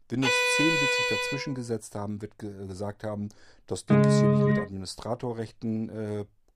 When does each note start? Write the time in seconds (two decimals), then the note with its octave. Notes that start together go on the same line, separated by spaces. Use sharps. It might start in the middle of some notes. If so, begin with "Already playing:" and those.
0.22 B4 F#6
3.90 C#3 G#3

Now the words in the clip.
Windows 10 wird sich dazwischen gesetzt haben, wird ge gesagt haben, das Ding ist hier nicht mit Administratorrechten äh,